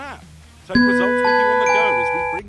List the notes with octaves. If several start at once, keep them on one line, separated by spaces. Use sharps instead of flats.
B3 B4 G#6
A5 G#6
G#5 D7